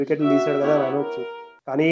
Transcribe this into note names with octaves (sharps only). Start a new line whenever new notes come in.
F#4 E5
B3 E4 G4 C#5 F#5
A#4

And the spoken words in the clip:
వికెట్లు తీసాడు కదా అని అనొచ్చు. కానీ